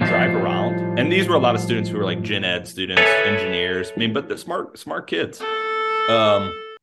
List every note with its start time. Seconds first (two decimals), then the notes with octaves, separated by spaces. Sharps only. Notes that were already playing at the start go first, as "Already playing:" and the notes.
0.01 A2 F3 G3 D#4 F4
2.97 A4 B4 C#5 E5 G#5 A5
5.40 A4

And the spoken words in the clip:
drive around, and these were a lot of students who were like gen ed students, engineers. I mean, but the smart smart kids. Um,